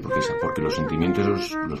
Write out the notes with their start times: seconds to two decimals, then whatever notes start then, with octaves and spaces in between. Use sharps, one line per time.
0.08 C5
0.24 A#4
0.41 C5
0.56 A#4
0.72 C5
0.87 G#4
1.02 F4
1.49 D#4